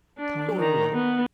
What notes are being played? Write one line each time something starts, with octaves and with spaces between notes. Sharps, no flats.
D4
D#3 A#5
B3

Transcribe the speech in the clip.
投入了。